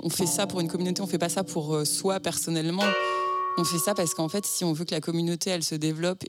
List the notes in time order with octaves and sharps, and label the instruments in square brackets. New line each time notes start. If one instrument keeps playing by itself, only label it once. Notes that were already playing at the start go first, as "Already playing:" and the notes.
[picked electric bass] C3 E3 F3 D4
[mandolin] F#4 A#4 C5 D5